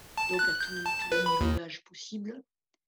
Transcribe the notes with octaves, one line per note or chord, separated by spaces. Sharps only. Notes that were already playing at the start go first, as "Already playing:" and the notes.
A5
F#6
G6
A5
B4
B5
D#2